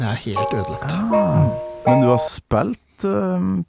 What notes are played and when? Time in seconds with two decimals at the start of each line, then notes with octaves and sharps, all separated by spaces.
0.36 G4 A#4 C#5 G#5 C#6
1.10 F4 A#4 D#5 A#5 C#6
1.85 A#4 D#5 G5 A#5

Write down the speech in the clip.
Jeg er helt ødelagt. Ah, Men du har spilt eh,